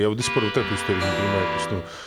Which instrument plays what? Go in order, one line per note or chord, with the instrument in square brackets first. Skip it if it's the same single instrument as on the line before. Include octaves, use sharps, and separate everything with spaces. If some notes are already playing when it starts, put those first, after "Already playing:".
[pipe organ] A#3 G4 [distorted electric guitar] B4
[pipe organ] F2 A#3 G4
[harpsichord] E3 D4 F#4